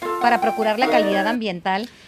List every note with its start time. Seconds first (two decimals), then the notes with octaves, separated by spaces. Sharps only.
0.02 F4 A4 F5
0.21 F#5
0.42 G5
0.62 F5
0.82 D#4 F#4 A#4 F5
0.92 D#5
1.02 D5
1.12 C#5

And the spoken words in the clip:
para procurar la calidad ambiental,